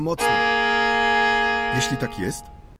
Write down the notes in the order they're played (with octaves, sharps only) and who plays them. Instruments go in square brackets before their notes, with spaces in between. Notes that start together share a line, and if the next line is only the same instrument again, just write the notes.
[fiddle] A#3 G#4